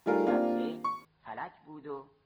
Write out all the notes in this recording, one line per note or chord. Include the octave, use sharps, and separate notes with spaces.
G3 A3 D#4 F4 G#4 A#4
G3 A#3 C4 D4 F4
C#6